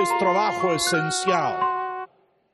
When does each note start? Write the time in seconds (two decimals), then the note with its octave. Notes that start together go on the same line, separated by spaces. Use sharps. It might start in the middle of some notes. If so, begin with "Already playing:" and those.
Already playing: F4 C6
0.10 A#5
0.27 C6
0.60 C#6
0.87 F#6
0.94 F#4 F6
1.28 C#6
1.61 C6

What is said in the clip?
es trabajo esencial.